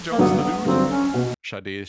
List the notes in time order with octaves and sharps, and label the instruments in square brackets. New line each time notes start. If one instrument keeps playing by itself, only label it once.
[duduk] A#3
[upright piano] G2 D3 F#3 [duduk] B3
[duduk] B3
[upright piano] G2 D3 F#3 [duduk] C4
[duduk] C#4
[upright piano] B2